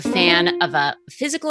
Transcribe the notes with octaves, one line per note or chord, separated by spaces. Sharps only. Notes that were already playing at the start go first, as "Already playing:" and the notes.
A#3
B3
F4
E4
F4